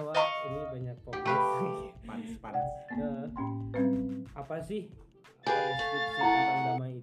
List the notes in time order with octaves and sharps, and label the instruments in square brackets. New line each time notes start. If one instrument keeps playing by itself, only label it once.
[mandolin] D#5 F5 B5 C#6
[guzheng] G4
[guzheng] A3 B4 F5 [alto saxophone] G4
[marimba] D5 F#5 G5
A#3 B3 A6
A2 C#4 G5 C6
F#3 G3 C4 C#4 B4
[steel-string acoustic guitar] G4 G#4 B4 [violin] F5 A6 [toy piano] G#5
[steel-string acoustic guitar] A3
[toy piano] D#4 E4 A#5 [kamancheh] F#5